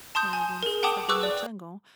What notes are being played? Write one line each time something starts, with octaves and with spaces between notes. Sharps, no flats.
A5 C6 D#6 G6
G#5
G#4 A#4
F#5 G5 A5 D6 D#6
G#4 B4 C#6 D6 E6 F#6
D5